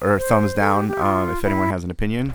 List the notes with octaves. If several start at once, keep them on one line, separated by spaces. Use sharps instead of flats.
C5
A4
G4
G4
F4
E4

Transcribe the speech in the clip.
or thumbs down um, if anyone has an opinion.